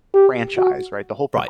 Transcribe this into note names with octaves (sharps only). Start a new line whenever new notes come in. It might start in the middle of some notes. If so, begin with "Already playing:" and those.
G4
F#4